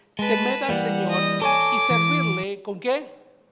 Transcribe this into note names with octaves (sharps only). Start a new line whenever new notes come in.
G#3 B4 A5
E3 G3 A#3 F#5
D#5
A4 C#5 G#5 D6
E3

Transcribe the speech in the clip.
temed al Señor y servirle con qué?